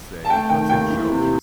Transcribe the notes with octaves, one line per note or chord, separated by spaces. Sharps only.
A5
A3 G5
D#3 G5
D#2 G5
E3
C3